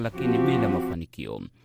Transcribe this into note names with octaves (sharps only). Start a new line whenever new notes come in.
F3 C4 F#4 G4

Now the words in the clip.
lakini bila mafanikio.